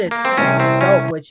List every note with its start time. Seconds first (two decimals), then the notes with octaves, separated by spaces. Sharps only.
0.11 A#3
0.25 C4
0.38 C2 C3 E3 C#4
0.60 C4
0.81 C#4